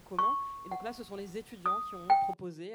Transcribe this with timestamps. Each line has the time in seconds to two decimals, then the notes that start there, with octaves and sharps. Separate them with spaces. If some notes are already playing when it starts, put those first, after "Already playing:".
0.19 C#6
0.71 F#5
1.66 D#6
2.10 G5